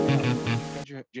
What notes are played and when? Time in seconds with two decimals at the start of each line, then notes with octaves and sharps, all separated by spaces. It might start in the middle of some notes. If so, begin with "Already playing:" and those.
Already playing: D#3 A#3 C#4 G#4
0.09 C#3
0.24 B2
0.47 A#2